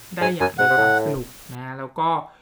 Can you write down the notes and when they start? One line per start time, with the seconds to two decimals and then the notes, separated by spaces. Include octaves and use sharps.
0.21 G#2 G#5
0.40 F#2 G#5
0.58 G#2 F#5
0.70 C3
0.77 A2